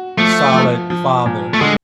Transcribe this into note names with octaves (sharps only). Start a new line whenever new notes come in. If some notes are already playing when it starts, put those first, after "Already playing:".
Already playing: F#4
F3 A3
F3
F3
A#2
A3
D3 G#3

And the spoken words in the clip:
solid father,